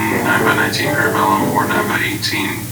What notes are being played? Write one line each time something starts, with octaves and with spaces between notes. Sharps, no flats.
E3 G3 A#3 B3 C#4 F#4
C#3 A3 F4 G4 C#5
D3 E3 D4 G4 G#4 C#5
G3 E4 A4
D3 G#3 B3 C4 D4
G#3 F4